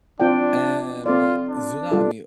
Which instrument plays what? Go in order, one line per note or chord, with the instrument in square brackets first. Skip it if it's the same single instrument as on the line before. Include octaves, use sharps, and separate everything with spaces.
[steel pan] C4 F4 D5 G5 [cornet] D4
[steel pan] C4 A4 D5 [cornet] F4
[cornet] D4
[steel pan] G3 F4 A4